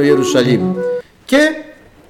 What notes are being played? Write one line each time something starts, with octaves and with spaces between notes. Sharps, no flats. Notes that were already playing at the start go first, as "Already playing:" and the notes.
F#4
D4
C#3
F#3
B4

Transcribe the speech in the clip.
Ιερουσαλήμ. Και